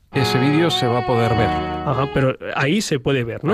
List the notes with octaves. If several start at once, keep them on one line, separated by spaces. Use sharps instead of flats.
A#2 F#3 G#4
F#4
D#2 D#3 F#3
G#4